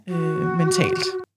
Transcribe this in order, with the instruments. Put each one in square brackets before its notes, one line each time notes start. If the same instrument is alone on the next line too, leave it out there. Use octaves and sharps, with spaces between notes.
[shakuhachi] F#4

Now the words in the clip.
øh, mentalt,